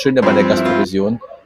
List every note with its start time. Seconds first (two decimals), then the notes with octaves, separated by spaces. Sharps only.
0.22 G2 F3 C4 C5
0.57 E4
0.66 F4